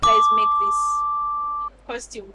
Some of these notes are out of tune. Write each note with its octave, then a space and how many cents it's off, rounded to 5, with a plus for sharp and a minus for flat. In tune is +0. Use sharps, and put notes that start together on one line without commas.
A5 -15 D6 +0